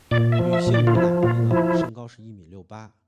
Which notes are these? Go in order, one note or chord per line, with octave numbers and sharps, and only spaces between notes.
A#2 D5
E5
F3
E5
A#2
D5
F4
F3 E4
A#2 F4
F3 E4